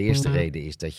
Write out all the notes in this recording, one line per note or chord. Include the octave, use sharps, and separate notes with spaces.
C#3
C#3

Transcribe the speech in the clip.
eerste reden is dat